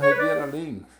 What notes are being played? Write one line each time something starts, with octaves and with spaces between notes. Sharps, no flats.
C#5
B4
D5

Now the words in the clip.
rever além